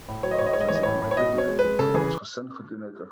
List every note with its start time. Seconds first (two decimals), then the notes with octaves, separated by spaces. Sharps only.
0.08 A2
0.23 F#3 C#5
0.31 D#5
0.39 A2 C#5
0.46 D#5
0.53 G#3 C#5
0.61 D#5
0.68 E3 C#5
0.75 D#5
0.83 A2 C#5
1.01 A2
1.11 C#5
1.17 B2 D#5
1.33 B2
1.38 C#5
1.48 G#3
1.59 B4
1.64 G#3
1.79 C#3 A4
1.94 E3 G#4